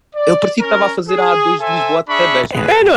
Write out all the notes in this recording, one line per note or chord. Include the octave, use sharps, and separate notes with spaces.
D5
C#4 A#4
G#4
A4 C5 E5 G#5
D4 G#4 E5 B5 C#6
G#4 B4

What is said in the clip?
Ele parecia que estava a fazer a A2 de Lisboa até Beja. É, não